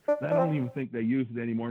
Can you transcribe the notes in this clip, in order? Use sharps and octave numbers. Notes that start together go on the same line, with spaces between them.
D4
D4
C4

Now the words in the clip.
I don't even think they use it anymore.